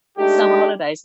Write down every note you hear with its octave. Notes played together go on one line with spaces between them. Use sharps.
G#3 A3 D4 D#4 G4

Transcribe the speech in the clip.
summer holidays.